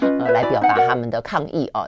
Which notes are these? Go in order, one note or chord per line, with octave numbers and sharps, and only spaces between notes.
C#4 F4 B4 D#5
B4 C#5 E5
E4 F#4 D5 G#5
D#4 F#5 G#5
F#4 A#4 D5 F#5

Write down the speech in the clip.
呃来表达他们的抗议啊。